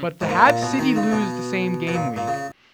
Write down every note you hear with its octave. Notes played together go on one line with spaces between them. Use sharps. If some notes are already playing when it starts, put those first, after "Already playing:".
G#2
A#2
A#2
B2
D#3
C#3
B2
B2
A#2
A#2
C#3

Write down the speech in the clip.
But to have City lose the same game week,